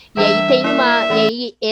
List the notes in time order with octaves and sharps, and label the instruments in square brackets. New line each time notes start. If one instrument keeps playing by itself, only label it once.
[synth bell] E3 G3 D4 [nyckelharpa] E5
[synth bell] A#3 E4 A#4 D5 [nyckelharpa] E5
[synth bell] E3 A3 C#4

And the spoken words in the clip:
E aí tem uma. E aí